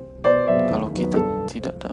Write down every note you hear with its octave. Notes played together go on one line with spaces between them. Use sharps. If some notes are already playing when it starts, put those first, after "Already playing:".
B2 C5 D5
F#3 B3 D5 E5
D#2
D#3 F#3 B3
G2 A4